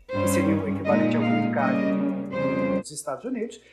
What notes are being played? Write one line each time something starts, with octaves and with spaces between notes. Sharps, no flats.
G2 G3 C#4 C5
A#2 G#3 D#4 D#5
F5
C#3 G3 A#3 D#5
F2 C#3 G3 C5